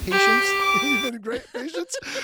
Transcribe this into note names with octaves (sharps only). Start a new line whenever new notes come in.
G4
D6